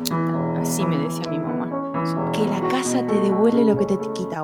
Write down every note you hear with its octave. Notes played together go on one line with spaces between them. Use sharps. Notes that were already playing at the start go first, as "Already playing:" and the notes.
Already playing: E2
E3
E1
E2
E3
E3
E4
B3
C#4
E3
E1
E2
F#4
B2
A3
A3
C#3
C#4
A3